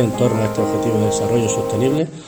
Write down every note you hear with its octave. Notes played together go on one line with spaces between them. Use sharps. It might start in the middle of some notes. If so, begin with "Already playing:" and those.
Already playing: C4
G#3 G#4
A4
A#4
D#3
D#3
C4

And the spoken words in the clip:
en torno a este objetivo de desarrollo sostenible.